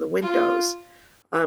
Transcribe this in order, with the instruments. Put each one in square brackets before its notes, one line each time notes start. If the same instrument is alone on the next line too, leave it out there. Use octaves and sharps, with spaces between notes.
[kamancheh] F4